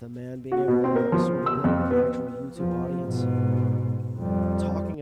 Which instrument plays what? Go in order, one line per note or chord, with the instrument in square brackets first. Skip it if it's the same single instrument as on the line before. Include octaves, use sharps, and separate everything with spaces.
[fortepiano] F#4
B2
C4
A#4
F3
E6
F2
B3
[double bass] E2 F3
G#2 B2
F2 G3